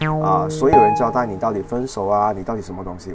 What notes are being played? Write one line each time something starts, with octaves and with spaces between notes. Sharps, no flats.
D#3
G#5